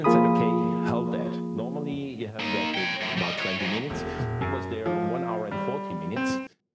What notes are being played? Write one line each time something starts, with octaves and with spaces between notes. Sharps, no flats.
F3 A#3 F4 G#4 B5 D#6
A#3 D#4
C#5 G5
F#2 A2
G3 D#5
E4 C#5
F2 G#2
E1
F#2
F3
G3
C4